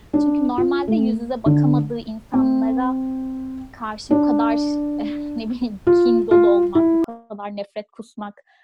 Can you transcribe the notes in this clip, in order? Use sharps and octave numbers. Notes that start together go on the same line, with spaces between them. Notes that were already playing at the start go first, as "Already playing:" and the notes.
D4
F4
A3
D3
C4
D4
F4
F4
E4